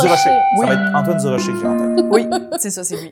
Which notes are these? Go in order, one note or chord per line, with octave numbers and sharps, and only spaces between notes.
F#5 G5
G3 E5 F#6
F4
A#3 D#5